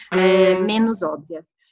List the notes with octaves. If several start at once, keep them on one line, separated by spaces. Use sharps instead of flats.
F#3